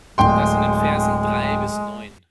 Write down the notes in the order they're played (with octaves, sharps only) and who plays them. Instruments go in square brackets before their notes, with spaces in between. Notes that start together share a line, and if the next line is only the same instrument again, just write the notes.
[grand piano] D1 G5 C6 [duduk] G#3